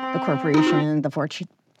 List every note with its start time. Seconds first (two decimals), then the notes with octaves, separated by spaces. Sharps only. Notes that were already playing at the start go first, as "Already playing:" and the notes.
Already playing: C4
0.54 C4 D#4
0.67 F4